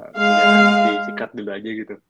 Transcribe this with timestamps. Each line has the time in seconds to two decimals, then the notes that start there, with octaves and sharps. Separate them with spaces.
0.18 G#3 F5